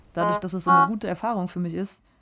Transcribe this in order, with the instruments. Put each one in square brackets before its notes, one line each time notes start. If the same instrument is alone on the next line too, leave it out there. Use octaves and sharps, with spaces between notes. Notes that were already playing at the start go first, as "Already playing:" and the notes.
[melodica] G#3
C#4 F#4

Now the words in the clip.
dadurch, dass es so eine gute Erfahrung für mich ist,